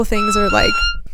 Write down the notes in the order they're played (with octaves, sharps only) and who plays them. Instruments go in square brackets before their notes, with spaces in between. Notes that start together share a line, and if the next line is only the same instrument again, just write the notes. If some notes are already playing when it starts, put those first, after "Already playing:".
[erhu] E6
F6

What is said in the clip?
of things are like